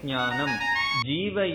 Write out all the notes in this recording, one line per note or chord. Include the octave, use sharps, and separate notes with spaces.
F#5
A#5
G#5
A#5
C#6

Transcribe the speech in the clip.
ஞானம் ஜீவ